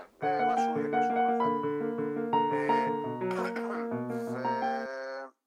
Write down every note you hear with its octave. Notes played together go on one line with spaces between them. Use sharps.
D3 F#5
A#3 F#5
A#3 G5
D3
A#3 F#5
A#3
F#5
A#3
D3 B5
D3
A#3
D3
A#3
D3 A#5
D3
A#3 A#5
D3
B2
F#3
A#3
A#3
A#3
B2
A#3
B2
A#3 A#5
A#3 G5